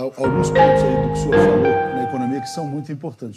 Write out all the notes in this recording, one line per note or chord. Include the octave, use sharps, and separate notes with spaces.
G#1 C#2 A#4
C5 G#5
G2 D#3 F3 A#4
G5